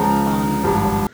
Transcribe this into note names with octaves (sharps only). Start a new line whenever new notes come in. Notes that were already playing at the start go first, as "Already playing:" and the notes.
Already playing: C#2 C#3 F3 A#5
G#1 G2 F3